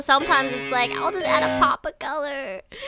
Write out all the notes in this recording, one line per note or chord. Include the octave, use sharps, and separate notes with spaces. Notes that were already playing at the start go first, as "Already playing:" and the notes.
G#4 C#5
C4 D#5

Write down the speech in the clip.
Sometimes it's like I'll just add a pop of color,